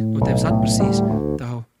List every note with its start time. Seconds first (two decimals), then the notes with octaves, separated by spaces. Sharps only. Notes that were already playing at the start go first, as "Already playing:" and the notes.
Already playing: A2
0.21 B1
0.50 A2
0.80 D2 G3
1.10 D2